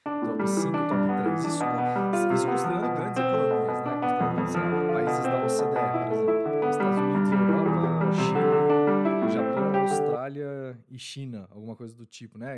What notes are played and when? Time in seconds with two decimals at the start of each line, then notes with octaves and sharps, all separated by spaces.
0.06 D4
0.22 A2
0.40 G3
0.57 E3
0.74 D4
0.91 G2
1.09 B3
1.26 E3
1.44 D4
1.60 B2
1.78 B3
1.96 G3
2.13 F4
2.30 C3
2.48 B3
2.64 F3
2.82 B2
2.99 B2
3.16 C4
3.33 A3
3.51 B2
3.68 B2
3.86 D4
4.02 B3
4.20 F2
4.38 F2
4.55 F3
4.72 D3
4.89 F4
5.07 B2
5.24 C4
5.42 A3
5.59 B2
5.76 B2
5.94 E4
6.11 A3
6.28 E4
6.45 D3
6.62 B3
6.80 G3
6.97 D4
7.15 G2
7.32 G3
7.49 E3
7.66 E2
7.83 E2
8.01 G3
8.18 C3
8.35 D3
8.52 D3
8.70 D4
8.87 G3
9.05 E4
9.22 A2
9.39 C4
9.57 G3
9.74 G4
9.91 D3